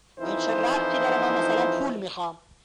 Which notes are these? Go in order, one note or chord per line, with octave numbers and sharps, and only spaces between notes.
F2 E3 F3 D#4 E4 C5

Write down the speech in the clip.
و این چه ربطی داره؟ من مثلا پول می‌خوام.